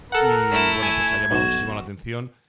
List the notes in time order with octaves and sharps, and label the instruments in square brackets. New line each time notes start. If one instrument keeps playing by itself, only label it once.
[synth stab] A4 F#5 [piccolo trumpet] A#4
[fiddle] A3 E4
[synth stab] G#5 [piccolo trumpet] G#6
[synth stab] B1 E7 [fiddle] F#4